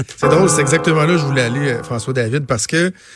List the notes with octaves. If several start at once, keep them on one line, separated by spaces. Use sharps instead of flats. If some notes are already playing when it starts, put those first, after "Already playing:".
D#2 B3 G#4 C5 D6 E6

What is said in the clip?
c'est drôle, c'est exactement là que je voulais aller, euh, François David, parce que